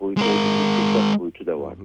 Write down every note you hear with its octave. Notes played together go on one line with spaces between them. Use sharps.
G#3 A#4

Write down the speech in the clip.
boyutu olduğu gibi fırsat boyutu da vardır.